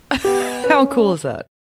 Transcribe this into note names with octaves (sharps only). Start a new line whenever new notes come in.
B3 G4
C#4 B4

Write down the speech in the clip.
How cool is that?